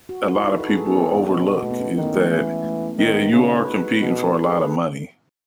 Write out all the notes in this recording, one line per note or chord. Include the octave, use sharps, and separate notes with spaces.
F#4
F#4
E4
D#4
B4
A4
G#4
A4
B3
E2
B2
A3
B3
C#4
E4
D#3 C#4
B3
A3
G#3
E3
A3
B3
D#3 B3
D#4
C#3 F#4
G#4
A4
B4
B2
A4
G#4
B4
A4